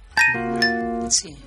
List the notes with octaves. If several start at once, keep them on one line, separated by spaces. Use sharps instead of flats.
A5 A#5 G6 A#6 D#7
A#3 F4 F#4
A6